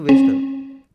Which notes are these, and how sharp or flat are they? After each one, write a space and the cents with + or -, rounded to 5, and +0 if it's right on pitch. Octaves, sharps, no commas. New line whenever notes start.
C#4 -45